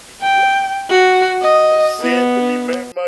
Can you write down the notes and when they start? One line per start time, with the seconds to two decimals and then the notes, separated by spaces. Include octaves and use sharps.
0.22 G5
0.90 F#4
1.42 D#5
2.00 B3